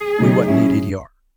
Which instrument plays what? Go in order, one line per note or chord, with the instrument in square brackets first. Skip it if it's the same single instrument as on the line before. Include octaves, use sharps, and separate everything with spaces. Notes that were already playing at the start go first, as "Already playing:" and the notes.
Already playing: [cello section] G#4
C#3 F#3 A3 D#4
F#3 C#4 E4